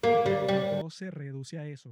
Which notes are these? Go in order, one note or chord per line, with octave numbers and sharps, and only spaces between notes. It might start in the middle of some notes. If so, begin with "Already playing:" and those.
A#3
G3
G3